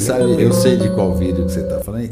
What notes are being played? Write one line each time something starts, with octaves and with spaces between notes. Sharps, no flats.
F#3 B4
C5
F#3
C#5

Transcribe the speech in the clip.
sabe, eu sei de qual vídeo que você está falando,